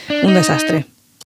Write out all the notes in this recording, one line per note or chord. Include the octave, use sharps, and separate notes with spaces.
D4
D#4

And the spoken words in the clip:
un desastre.